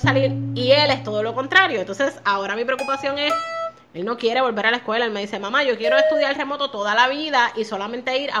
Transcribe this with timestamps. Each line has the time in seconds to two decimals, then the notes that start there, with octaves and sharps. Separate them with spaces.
0.03 A#2 C#4
2.79 G#5
3.30 E5
5.83 D#5